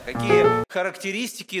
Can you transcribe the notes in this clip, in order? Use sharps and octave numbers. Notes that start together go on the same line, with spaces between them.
A#2
F3 G#4
A#2 A4